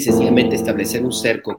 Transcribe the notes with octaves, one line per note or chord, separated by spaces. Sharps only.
F2 A2 F3 A#3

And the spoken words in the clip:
sencillamente establecer un cerco